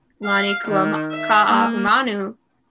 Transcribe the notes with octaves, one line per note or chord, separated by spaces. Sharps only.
F5
D#3
E5
A#3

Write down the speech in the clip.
Lani Ka'ahumanu